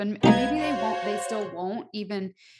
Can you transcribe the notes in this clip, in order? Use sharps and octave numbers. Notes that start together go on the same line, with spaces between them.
C2 G#3 B3 D#4 G4 D#5 F5 G#6
F#4 C5 C#5